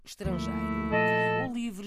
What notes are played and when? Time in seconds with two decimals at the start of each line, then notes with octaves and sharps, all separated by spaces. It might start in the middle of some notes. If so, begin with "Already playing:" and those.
0.25 D2 F3 A3 A#3 E4
0.91 A#2 F3 A4 D#5